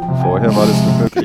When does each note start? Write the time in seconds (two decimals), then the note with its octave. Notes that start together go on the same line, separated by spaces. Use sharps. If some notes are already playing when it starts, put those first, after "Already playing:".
Already playing: F3 G5
0.08 C3
0.20 G5
0.24 C3 G#5
0.40 G#3
0.55 F3 G#5
0.71 C3
0.86 C3